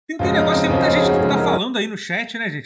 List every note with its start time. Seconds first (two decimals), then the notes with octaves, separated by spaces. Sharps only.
0.19 F#2 C#3 F3 G#3 F4
0.36 D#4
0.53 C4
0.69 F#2 C#3 F3 G#3 C#4
0.86 D#4
0.97 G#4
1.03 F#4
1.19 F#2 C#3 F3 G#3 G#4
1.36 A#4